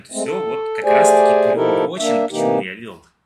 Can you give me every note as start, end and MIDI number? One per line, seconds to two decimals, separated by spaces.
0.12 0.23 56
0.12 0.23 57
0.12 0.23 60
0.24 0.81 69
0.84 1.53 57
0.84 1.53 67
0.84 1.53 68
0.84 1.53 72
0.84 1.53 74
0.84 1.53 80
1.55 1.85 53
1.55 1.85 63
1.55 1.85 64
1.55 1.85 67
1.55 1.85 69
1.55 1.85 70
1.99 2.25 58
1.99 2.25 62
1.99 2.25 76
2.31 2.59 48
2.31 2.59 52
2.31 2.59 58
2.31 2.59 63
2.31 2.59 67